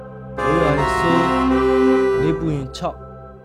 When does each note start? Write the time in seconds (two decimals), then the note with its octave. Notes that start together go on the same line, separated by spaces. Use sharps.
0.38 C#3 F4 G#4 C5 D5
0.78 G#1 F4 F#4 E5 A#5
1.09 C4
1.50 G4 B4
2.14 A1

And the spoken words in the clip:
မိုးရွာရင်စိုးနေပူရင်